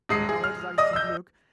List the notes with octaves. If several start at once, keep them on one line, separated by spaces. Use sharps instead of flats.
D#1 G#3 D#6 C7
G#4
F6
D5 D#5 D#6
E6 G6